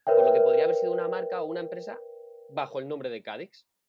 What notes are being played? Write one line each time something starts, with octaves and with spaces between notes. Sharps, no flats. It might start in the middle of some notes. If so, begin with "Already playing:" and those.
A#4 B4 C#5 E5 G5